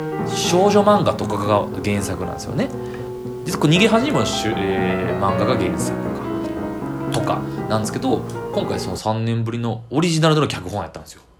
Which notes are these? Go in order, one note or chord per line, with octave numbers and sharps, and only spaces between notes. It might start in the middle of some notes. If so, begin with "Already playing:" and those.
Already playing: D#3
G4
A#1
G4
A#1
G#4
G#2 G5
A#1
G#2
B2
C#2
C#2
C#2 G5
B2
B2
B2
B2
C#2
C#2 E5
E5
B2
E5
C#2
G5
B1 G5
G5
B1
E5
B2
D#5
B1 C#5
D#4
E4
B1
D#4
B2
D#4
C#2 D#4
E4
C#2
D#4
C#2
D#4
C#3 E4
E4
C#3
D#4
C#2
E4
A#1 G4
A#1
A#2
A#2 A#4
G#4
A#1 G4
G#4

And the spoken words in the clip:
少女漫画とかが原作なんですよね。実はこれ逃げ恥もしゅ、えー漫画が原作か。とかなんですけど、今回その3年ぶりのオリジナルの脚本やったんですよ。